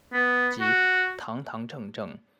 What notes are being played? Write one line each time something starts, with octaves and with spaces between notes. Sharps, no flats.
B3
F#4